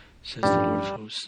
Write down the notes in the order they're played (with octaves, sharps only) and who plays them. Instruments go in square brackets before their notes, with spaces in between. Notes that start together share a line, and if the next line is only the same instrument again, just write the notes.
[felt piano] A1 G2 F3 [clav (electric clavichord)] G3